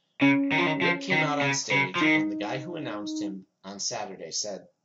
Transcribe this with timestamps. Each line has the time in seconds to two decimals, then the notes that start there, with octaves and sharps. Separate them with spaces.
0.21 C#3 C#4
0.52 D#3
0.58 F3
0.66 D#3
0.81 F3
1.11 D#3
1.41 C#3
1.71 C#3
1.95 F3
2.01 D#3 D#4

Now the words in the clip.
Rick came out on stage and the guy who announced him on Saturday said,